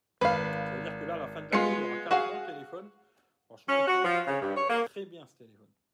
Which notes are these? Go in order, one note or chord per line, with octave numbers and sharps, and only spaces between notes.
G#1 B4 F5
G#3 B3 F4 C#7
F#4 G#4 F5 F#5
C#4
F#4
F3
C#3
G2
C#5
A#3